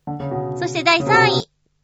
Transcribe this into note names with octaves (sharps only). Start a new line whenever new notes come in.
D3
C#3
B2
C#3
C3
B2